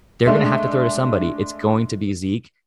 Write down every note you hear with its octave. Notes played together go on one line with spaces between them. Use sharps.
G#3 A3 D4